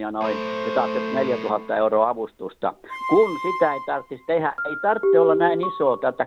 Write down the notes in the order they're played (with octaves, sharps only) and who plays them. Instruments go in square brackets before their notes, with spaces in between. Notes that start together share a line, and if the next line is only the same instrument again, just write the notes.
[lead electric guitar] B1 A2 [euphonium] A3 [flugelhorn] C5
[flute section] C6
[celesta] F6
G4
C#6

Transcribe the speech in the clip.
ja noin, ja saatte 4000 euroa avustusta. Kun sitä ei tarvitsisi tehdä, ei tarvitse olla näin isoa tätä